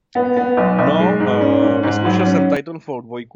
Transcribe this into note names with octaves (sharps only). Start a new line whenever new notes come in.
B3
B3
B1
B1
G#3
G#2
C#4
G#2
G#2
F#3
C#4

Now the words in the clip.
No, uh, vyzkoušel jsem Titanfall 2,